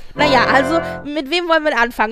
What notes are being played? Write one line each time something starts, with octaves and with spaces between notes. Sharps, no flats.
F1 F3 C5 D5 E5 F#5 B5